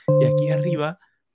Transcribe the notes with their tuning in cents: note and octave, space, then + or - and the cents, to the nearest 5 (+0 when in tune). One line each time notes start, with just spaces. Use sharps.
D3 +15 C5 +0